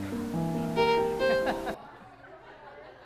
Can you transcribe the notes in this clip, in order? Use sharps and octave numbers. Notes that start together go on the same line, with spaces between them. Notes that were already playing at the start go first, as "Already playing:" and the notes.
Already playing: G2
A#3
E3
A#3
G4 A#4
G4
G4 C5
E4